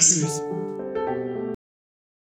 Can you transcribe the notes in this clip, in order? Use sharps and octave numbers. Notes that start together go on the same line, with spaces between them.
D3 A4
G3
C4
A4
B2 G4
A3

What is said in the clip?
Tschüss.